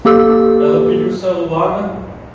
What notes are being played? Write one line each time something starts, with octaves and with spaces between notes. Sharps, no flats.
A#3 G4 A4 E6